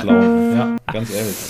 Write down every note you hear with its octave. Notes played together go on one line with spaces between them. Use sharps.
A#3